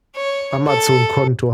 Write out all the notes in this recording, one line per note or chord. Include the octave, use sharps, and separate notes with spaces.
C#5
A4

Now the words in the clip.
Amazon-Konto